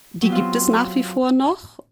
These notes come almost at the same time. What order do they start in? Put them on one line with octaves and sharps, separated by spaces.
F#3 G4 B3 F4 C4